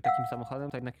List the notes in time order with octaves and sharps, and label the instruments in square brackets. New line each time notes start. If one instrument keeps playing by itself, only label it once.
[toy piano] F5 F#5 E6